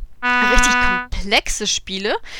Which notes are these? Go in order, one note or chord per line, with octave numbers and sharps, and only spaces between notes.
B3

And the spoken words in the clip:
richtig komplexe Spiele,